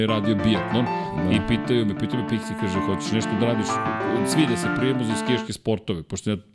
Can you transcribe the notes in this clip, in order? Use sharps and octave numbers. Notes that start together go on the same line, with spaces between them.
D3 C6
D3 D5
F3 D5
A2 C5
F3 A5
G3 A5
G3
D3
A3
D3
D3
D3
D3
A3
A3
A3
A3
D3 C6
D3
F3
A3
C3
A3
A2 D6
A2
G3
C3
F3
F3
D3 F6
D3
D3
A3
A3